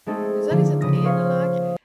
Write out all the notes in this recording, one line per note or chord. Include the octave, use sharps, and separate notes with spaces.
G#3 A3 C4 D#4 G#4 A4
D3 F3 A#3
C#3 D#6 A#6
C5 C#5 F5